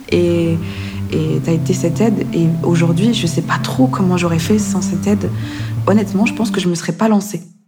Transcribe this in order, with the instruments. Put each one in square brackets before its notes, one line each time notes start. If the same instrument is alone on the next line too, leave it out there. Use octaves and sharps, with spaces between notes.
[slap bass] G2
G2
G2
G2
G2
G2
G2
C3
A3
C3
A3
C3
A3
A3
E3
C3
C3
C3
A3
C3
A3
A3
C3
G2
G2
G2
G2
G3
G2
G2
G2
A2
D4
A2
A2
G3
G3
D4
G3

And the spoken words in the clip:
Et et t'as été cette aide. Et aujourd'hui, je sais pas trop comment j'aurais fait sans cette aide. Honnêtement, je pense que je me serais pas lancée.